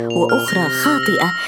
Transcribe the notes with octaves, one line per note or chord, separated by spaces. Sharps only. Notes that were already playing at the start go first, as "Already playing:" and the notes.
Already playing: A#2
F7
F6
C3 A#6
A#6
E6
A#6
E6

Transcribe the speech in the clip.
وأخرى خاطئة